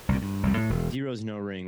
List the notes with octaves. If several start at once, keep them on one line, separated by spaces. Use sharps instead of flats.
C2 A#2
G2
C2 F2 G3
A2
E1